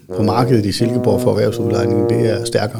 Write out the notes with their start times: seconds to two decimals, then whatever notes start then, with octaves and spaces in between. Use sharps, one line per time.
0.10 F#2
0.80 B2
1.49 A#2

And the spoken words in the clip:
på markedet i Silkeborg for erhvervsudlejning, det er stærkere